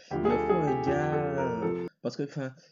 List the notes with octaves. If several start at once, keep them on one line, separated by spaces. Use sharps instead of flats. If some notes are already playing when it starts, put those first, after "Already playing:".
D2 D3 F3 G4
G#4
A4
G#4
G4
F2 C3 F3 G4
A4
A#4
C3 F3 A4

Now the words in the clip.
il leur faut un gars euh, parce que enfin